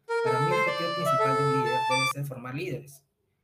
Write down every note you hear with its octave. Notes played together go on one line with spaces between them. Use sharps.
A#4
A4
C5
D5
E5
A4
A5
D6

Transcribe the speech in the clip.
Para mí el objetivo principal de un líder debe ser formar líderes.